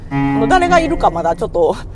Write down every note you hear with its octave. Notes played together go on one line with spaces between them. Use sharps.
C#3
F3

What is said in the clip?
あの、誰がいるかまだちょっと